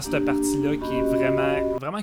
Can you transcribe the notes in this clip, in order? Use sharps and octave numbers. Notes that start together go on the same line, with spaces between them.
A#3 D4 G4 A#5
C#4 F#4 G4 D#5 B5